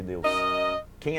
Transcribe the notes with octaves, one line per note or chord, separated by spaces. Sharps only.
F#2 A#4 D#5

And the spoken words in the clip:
Deus. Quem